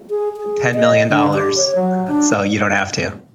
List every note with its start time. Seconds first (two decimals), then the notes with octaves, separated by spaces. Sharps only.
0.10 G#4
0.37 G#4
0.74 D#5
1.10 D3
1.34 G4
1.56 C#5
1.75 F#3
2.08 D4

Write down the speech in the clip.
$10 million, so you don't have to.